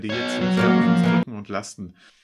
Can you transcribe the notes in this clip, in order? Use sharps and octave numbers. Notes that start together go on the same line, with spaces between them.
B3 C#5
F#3
A#3 C#4 F#4
F3
E3 A#3